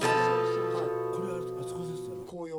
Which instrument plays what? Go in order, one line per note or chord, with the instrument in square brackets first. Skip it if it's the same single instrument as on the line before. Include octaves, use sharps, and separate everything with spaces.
[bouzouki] B2 F3 A4 A5